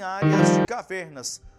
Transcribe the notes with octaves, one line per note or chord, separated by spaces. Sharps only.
D#3
G3
F3